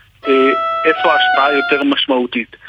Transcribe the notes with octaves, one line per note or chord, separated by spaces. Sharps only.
E5
F#5
F5